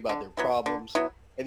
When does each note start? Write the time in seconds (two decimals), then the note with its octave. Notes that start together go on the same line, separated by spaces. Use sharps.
0.09 D3
0.37 F#3 B3 E4
0.66 D3
0.95 F#3 B3 E4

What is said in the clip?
about their problems, and